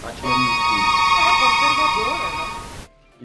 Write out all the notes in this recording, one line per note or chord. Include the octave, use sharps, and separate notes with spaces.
A#5 C#6 D#6